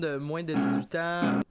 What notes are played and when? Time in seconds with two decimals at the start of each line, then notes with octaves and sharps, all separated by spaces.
0.54 B2 G#3 C#4
1.22 B2 G#3 C#4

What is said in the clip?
de moins de 18 ans,